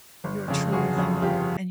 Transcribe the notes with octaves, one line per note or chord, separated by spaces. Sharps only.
G1
F2 C#3
G1 F#4 G#4
F2 C#3
G1 F4 G4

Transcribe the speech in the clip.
your true alignment and